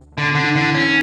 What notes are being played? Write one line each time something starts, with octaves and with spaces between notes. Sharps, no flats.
D3
D3
D3
C#4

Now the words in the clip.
E